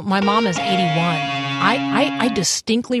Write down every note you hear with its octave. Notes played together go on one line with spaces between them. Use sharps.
A#4
C#4 F5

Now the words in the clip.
my mom is 81. I, I, I distinctly